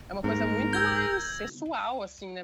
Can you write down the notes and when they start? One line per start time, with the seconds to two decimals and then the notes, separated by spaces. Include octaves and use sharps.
0.24 G#2 A#4
0.73 E6 G6 G#6 A#6